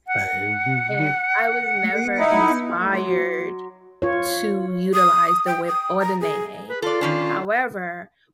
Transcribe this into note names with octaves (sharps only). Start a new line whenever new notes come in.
F#5
D#4 E4
F#3 C6 D6
F4 C#5
D#6
G5
D#6
A#5
G#4
B4
F4 A4 D5
D#3 C#4 D4